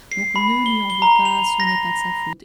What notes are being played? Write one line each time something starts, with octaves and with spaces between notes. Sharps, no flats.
C7
B5
G7
G7
A#5
F7
A#6